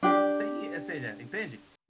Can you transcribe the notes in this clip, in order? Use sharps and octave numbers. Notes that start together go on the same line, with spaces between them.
D4 G4 D5